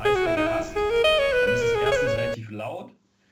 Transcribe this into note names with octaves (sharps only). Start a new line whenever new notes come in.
G#4
F#4
E4
D#4
E4
G#4
A#4
D#5
C#5
B4
B4
A#4
G#4
G#4
C#5
B4
C#5
C#5